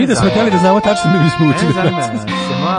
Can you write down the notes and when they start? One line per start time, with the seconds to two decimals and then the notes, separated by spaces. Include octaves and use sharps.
0.23 B3 D#4
0.52 A4
0.84 F4
2.28 F#2 C5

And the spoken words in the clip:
Mi da smo hteli da znamo tačno, mi bismo učili Mene zanima. Sema